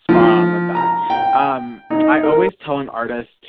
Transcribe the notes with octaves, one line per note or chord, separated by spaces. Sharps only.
F3
A#5
G5
D#4
A#4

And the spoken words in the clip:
spot on with that. Um, I always tell an artist,